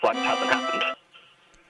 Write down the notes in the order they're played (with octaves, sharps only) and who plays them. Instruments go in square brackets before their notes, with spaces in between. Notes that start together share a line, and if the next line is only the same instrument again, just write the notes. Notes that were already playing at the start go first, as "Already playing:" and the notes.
[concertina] B3 [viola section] C4 [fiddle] B5 D6
[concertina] E5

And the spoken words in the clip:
like it hasn't happened.